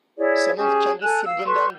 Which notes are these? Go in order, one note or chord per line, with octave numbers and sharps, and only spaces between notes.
E4 G#4 C#5 D5
C#4 G4 G#4 A5
A4 G#5 F#6
F5 E6
A4 B4 C6 C#6